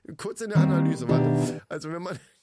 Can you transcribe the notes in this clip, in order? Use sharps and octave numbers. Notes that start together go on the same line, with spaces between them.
D#3 G3 A#3 C4
B2 D#3 D4 E4 G4